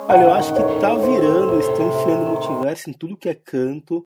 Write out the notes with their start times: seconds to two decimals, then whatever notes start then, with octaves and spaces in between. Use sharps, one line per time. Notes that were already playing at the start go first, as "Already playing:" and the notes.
Already playing: G#3 C#4 G#4
0.09 D#3 F#5
0.25 D#3
0.40 D#3
0.56 A2 C#5
0.71 A2
0.87 A2
1.03 A2 C5
1.18 C4
1.34 A2
1.49 C3 C5
1.64 C3
1.80 C3
1.95 C3
2.10 C3
2.26 D#3
2.41 C4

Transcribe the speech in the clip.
Olha, eu acho que tá virando, estão enfiando o multiverso em tudo que é canto,